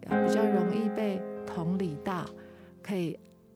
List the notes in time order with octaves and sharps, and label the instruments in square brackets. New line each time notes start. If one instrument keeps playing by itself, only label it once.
[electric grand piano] G#3 C4 F#5 G6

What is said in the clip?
比较容易被同理到，可以